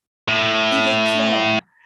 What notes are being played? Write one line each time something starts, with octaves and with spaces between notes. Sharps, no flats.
A2